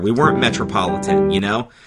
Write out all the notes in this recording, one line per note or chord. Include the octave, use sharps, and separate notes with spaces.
F1 E2 C#3 E3 G3 G4
G3 G4
G3 G4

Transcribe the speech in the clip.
We weren't metropolitan, you know?